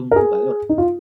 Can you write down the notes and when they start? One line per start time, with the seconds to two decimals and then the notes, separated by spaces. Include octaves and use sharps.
0.11 A#4
0.16 G#4
0.69 D#4
0.78 F4